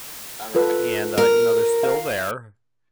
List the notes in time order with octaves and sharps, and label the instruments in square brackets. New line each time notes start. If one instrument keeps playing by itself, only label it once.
[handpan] F4 A4 B4
[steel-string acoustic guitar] A#4
[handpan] F5